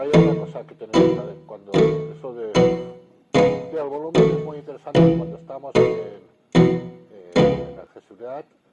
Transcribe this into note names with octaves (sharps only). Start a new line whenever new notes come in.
E2 D#3 A3 D#4
D#2 D#3 F#3 B3 E4
F#2 D#3 A3
B2 F#3 B3 E4
C#3 G#3 B3 D#4
F#2 D#3 A3
C#2 C#3 E3
B2 A3 D#4
E2 B2 F#3 B3
C#2 C#3 G#3 B3